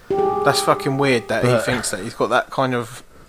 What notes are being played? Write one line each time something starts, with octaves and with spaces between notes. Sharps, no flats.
G4
G#4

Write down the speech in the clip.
That's fucking weird that he thinks that he's got that kind of